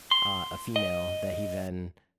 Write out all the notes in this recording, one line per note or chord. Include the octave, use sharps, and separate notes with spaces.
C6
D#5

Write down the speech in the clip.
uh, a female that he then